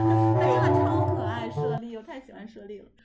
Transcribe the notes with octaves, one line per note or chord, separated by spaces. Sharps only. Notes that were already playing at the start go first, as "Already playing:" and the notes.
Already playing: A2
B2
G2
A2
B2
A2
D3